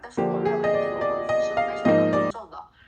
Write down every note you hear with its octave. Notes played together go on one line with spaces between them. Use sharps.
D3 F3 A#3 G4
G#4
D#5
D5
D5
D#5
F5
G#2 F3 A#3 D#4 D#5
D5